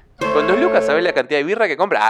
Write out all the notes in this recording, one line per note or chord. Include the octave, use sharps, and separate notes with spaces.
A3 C5 C#5